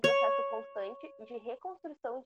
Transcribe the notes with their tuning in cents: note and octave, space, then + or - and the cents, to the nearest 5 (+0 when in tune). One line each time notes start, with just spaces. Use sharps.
C#5 +0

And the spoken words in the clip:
processo constante de reconstrução